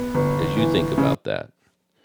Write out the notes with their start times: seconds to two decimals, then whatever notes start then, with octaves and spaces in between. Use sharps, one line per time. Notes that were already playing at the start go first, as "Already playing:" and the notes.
Already playing: B3
0.15 G1
0.57 E3
0.98 C#3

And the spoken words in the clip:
as you think about that,